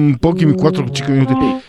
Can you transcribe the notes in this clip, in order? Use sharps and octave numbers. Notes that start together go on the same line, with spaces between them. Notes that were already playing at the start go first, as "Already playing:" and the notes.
F#3
C#3
C4